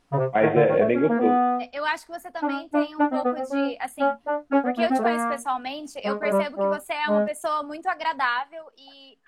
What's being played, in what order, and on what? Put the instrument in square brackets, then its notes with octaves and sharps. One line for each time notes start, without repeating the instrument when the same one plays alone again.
[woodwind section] C#3
C3
D#3
D3
D#3
A3
C#4
A#3
B3
D4
C#4
D4
D4
C4
B3
C4
C#4
C#4
D4
C#4
B3
A#3
C4
A3
A#3
G#3
G#3
G3
G3
G#3